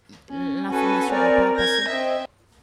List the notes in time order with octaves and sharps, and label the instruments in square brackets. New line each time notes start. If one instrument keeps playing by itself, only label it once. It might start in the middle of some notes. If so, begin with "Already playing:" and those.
[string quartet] C#4
[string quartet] C#4 F#4 A4 [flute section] B4 G#5
[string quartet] C4 C#5 G#5 [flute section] A#4 D5
[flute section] A#4 G6 [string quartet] G#6 A#6
[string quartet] C4 E5 [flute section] D#5